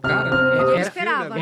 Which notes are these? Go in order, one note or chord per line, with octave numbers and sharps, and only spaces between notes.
C3 F6
C4 F6
C3 D#6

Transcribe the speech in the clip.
cara, Cara, né? E é- ninguém era- esperava, né?